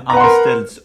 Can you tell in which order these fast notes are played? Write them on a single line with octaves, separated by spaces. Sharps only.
A#5 B4 F#5 C6 A#4